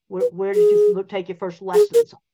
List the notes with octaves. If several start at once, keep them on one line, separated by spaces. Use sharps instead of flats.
B4
G#4
G#4
A#4